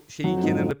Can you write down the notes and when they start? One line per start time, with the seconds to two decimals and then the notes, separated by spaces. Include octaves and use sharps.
0.24 F2 F#3
0.43 G#2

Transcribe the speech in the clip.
şeyin kenarında